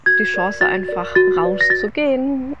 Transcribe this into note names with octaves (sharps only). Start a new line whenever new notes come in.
F#4 G#6
A#4 D5
F#4 A6
A#4 D5
F#4 A6
B4 D5
A#6
F#4 A6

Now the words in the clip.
die Chance, einfach rauszugehen.